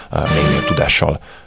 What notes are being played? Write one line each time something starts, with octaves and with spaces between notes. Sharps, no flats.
G#2 D#3 F#3 D5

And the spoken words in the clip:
még nagyobb tudással